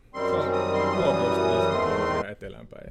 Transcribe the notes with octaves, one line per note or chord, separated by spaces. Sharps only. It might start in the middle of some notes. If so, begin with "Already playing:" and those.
F#2 D#3 G3 C4 C6
D#6
C6
F#2 E3 G3 D#6
E2 D#3 A3 C4 C6